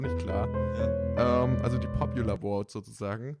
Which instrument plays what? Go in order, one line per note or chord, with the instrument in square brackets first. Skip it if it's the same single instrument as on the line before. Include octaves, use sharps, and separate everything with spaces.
[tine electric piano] E2 [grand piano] B4
[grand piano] B4
[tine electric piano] B2 G#3
[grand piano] C5
[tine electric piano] E2 [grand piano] C#5
[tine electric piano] B2 G#3 [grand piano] D5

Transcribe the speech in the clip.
nicht klar. Ja. Ähm, also die Popular Vote sozusagen.